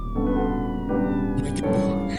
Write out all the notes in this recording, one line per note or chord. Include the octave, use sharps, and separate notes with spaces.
C#3 G3 B3 D4 A4
B4
F#4 A4
C#3 G3 B3 D4 G4 B4
F#2 E3 G3 A4 C#5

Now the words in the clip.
No hay tiempo.